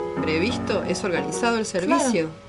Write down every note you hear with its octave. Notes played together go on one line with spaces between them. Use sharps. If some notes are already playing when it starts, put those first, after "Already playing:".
Already playing: F3 G#4 B4
F#2
A#1
F#3
F#3 F#4 A#4
F#4 A#4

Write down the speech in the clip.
previsto es organizado el servicio.